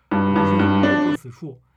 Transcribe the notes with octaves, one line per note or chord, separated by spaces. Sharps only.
G2
G2
G2
D4